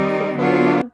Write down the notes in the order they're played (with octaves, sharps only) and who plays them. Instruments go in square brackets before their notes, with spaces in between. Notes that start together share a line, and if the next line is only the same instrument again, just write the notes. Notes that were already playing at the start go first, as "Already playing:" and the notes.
Already playing: [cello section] D#3 G3 C4 D#4
D3 F#3 B3 D4 F4